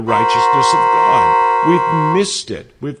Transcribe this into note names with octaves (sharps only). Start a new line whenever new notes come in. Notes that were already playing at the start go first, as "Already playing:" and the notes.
F#4 A#4 C5 B5